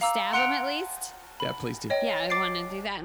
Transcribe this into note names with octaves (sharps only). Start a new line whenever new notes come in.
F5 A#5 D6 E6
F#5 C6 F#6 C#7 D7 F7
B5
C#5 D#5 G5
D6 A6 C7 D7